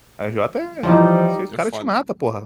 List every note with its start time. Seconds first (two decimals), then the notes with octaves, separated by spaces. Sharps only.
0.83 E3 F3 G3 D#4